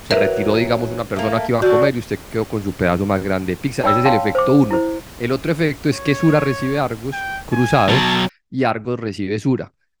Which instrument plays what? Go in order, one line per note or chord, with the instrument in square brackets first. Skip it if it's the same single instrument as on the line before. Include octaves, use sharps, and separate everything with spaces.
[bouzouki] E3 F#3 [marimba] A#4 B4 E5
[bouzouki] A3 A#3
[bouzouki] D4 D5 [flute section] F#4 [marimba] G6
[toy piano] D#4 C#5 D5 G5 B5 E6
D4 C#5 F5 G5 A5 C6
C5 D6
E4 C5
[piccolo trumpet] C#5
G5
G#5
[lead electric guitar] B2 F#3 [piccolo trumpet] A5